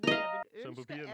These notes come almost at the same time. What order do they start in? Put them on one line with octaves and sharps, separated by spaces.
A#5 D#5 F5